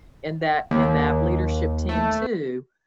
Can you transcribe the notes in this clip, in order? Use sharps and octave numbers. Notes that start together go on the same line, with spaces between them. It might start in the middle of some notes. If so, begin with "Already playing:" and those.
D#2
A3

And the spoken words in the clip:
in that in that leadership team too